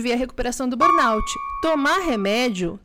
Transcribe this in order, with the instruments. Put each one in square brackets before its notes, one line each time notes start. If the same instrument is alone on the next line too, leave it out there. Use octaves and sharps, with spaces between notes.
[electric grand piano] C#6 D6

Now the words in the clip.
ver a recuperação do burnout. Tomar remédio